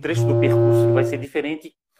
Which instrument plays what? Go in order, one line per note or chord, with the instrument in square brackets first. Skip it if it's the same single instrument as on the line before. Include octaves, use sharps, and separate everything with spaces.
[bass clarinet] A#2